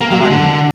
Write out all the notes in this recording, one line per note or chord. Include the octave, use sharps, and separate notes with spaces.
A#3
F#3
G#3
D3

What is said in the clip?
Aber nun,